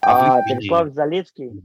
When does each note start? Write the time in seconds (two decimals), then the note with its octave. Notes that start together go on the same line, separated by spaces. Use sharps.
0.03 G5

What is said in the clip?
А, а Переславль-Залесский, mm-hmm.